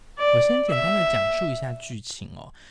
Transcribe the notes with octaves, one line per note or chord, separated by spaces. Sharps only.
D5
E5